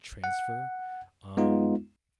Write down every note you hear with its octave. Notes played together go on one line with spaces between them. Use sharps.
F#5
G#3 B3 D#4 F4